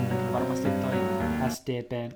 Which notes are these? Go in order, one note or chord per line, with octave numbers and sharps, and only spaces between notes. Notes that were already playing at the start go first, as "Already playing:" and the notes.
Already playing: G2 B2
F#3
C4
G2
A2 F#3
D#2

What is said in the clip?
niin kyllä varmasti toi SDPn